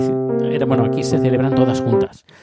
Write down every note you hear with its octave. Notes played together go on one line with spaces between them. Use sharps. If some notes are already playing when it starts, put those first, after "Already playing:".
Already playing: C3
A#3
C3
C3
C4
G3